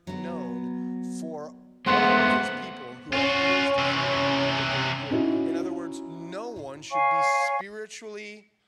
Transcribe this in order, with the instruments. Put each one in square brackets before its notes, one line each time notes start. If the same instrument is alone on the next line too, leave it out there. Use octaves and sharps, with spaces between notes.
[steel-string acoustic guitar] F#3 B3
[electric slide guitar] G#3 A3 B3 [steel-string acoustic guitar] D4 G#4 A#4 [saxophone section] C5 F#5
[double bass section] C#4 [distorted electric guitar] F4 F#4
[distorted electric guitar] C3 E3
[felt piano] C#4 D#4 E4 F#4
[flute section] C#5 F5 G#5 C#6